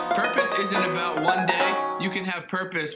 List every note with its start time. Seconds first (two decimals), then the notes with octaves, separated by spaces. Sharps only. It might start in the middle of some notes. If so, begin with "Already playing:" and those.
Already playing: F3 B3 D#4
0.11 F5
0.24 D#5
0.38 C#5
0.51 D#5
0.74 F#3 B3 D#4
1.17 F5
1.28 F#5
1.38 G#5
1.49 A#5
1.59 D#3 F#3 C#4